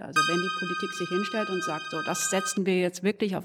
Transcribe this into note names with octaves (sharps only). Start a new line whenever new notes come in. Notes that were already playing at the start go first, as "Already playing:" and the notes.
D#6 G6